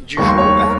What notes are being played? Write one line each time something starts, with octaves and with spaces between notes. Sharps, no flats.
F1 D#2 D#3 G3 A#3 C#6
C6
C#5 C#6